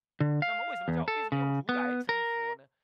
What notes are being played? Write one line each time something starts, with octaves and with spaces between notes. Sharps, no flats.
D3
F5
E2
A4
C#3
B3
A#4